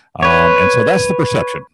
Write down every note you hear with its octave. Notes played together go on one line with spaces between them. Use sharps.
B4 C#5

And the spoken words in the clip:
Um, and so that's the perception.